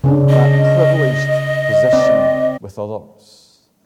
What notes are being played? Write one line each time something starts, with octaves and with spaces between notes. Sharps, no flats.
C#3 C#4 D4
D#5
C4 D5